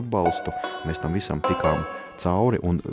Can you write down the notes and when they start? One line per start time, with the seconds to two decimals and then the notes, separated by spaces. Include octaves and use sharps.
0.26 F#5
0.64 F#4
1.44 C4
1.64 C#5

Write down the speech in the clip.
atbalstu mēs tam visam tikām cauri,